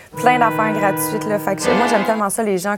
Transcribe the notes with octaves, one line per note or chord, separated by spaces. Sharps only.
D#3 B4
B3 D4 E4 G#4 B4 C5 F5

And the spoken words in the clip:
Plein d'affaires gratuites. Là. Fait que moi, j'aime tellement ça, les gens.